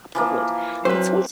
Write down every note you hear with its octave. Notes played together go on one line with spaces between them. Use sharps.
E3 F3 A#3
F#3 C4 B4 C5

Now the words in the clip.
abgeholt. Jetzt holst